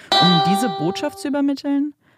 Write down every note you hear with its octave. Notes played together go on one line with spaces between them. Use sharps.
G4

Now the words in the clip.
Um ihm diese Botschaft zu übermitteln?